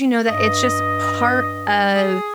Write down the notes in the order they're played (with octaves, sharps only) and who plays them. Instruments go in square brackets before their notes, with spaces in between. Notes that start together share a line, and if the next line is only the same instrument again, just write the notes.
[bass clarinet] G2 [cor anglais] D#5
[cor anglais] G#4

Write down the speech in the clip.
you to know that it's just part of